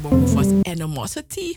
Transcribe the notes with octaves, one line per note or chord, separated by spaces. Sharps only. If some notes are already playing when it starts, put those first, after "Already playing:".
F2 C3 C4
B3
A3
G3